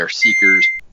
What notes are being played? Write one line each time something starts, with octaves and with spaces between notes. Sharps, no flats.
C7